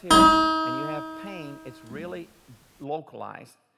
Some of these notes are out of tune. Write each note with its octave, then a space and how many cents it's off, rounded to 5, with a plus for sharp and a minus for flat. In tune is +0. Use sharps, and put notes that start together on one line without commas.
D#4 +40